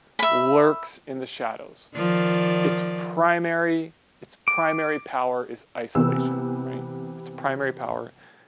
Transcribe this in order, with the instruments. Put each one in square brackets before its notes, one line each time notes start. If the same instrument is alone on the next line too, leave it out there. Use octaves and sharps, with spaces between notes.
[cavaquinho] E5 B5
[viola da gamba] D#3 F3 D5
[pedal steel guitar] D6
[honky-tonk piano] C3 E3 B3 E6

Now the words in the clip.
lurks in the shadows. Its primary its primary power is isolation, right? Its primary power